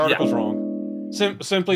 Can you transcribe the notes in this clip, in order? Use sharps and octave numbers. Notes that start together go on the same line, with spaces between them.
G#3 B3 D4 E4 C#5 D#5